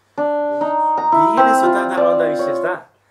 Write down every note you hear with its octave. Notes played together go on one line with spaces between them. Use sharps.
D4
D#4
A#5
E4
C4
F4
D5
C#5